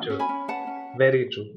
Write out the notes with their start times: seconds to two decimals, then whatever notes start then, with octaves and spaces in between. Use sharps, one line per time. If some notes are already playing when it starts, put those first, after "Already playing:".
Already playing: F#4
0.10 C#4
0.19 G#5 B5
0.29 C#4
0.48 B4 F#5 A5
0.67 C#4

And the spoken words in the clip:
true. Very true.